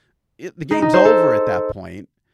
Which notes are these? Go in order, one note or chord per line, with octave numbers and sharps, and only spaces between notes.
D#4
D#4
C5
A4